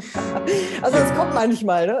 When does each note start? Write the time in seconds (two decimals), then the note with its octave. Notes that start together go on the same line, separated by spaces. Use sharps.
0.14 G2 F#3 A3 C#4 C#5
0.93 E2 C#3 F#3 D5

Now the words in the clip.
Also es kommt manchmal, ne?